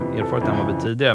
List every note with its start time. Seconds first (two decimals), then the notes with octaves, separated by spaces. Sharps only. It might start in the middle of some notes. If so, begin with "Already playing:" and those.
Already playing: F2 C3 E3 B4
0.21 A4
0.41 F2 C#3 E3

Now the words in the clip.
erfarit i Hammarby tidigare.